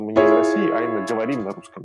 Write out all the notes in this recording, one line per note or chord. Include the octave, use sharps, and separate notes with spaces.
E4 F4 G#4 C#5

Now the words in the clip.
мы не из России, а именно говорим на русском